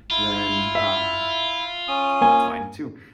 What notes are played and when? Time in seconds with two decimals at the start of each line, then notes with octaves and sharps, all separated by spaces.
0.11 E4 F4
0.75 E5
1.88 C#4 D#6
2.21 A#3 G#5